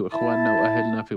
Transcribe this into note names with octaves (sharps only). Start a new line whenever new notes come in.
E4 A5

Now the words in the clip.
وإخواننا وأهلنا في